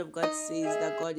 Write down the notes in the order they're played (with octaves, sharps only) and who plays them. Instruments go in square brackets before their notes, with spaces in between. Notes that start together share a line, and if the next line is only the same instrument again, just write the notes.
[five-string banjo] D#4 D#5
[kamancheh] G#4 E5